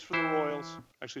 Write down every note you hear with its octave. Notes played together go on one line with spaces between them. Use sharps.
E3 E4 C5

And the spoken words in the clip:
for the Royals. Actually,